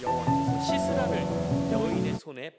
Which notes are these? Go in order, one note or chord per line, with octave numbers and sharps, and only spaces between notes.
E2 A5
C#3 A5
C#3 F#5
F#1 E5
E2 C#5
E2
E2
C#3
A3
B1